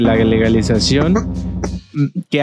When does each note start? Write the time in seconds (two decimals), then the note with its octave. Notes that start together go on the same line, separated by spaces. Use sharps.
0.05 B1 F2 G#2 C4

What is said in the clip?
la legalización, que